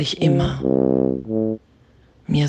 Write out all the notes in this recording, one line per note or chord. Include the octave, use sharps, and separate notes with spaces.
F3
C2
A2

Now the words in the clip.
ich immer mir